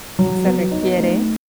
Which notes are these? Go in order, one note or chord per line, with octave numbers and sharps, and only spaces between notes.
F#3
B3
D#4
A3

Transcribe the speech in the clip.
se requiere